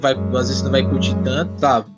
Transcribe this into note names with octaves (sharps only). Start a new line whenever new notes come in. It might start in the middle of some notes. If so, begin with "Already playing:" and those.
F#2 G#3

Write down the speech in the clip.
vai, às vezes, você não vai curtir tanto, sabe?